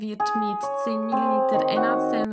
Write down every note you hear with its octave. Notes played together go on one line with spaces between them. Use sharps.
G#4
C#5
C4
D#3
F#4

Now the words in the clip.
wird mit 10 ml NaCl